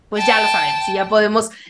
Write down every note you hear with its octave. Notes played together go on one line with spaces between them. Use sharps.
G5 A5